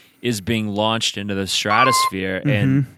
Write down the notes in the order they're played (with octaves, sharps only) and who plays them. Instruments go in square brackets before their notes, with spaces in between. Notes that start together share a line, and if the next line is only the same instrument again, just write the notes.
[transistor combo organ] C#6
D6
C6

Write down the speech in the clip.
is being launched into the stratosphere and Mhm.